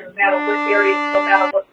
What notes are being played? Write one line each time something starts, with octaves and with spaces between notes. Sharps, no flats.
D4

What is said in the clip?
no matter what area, no matter what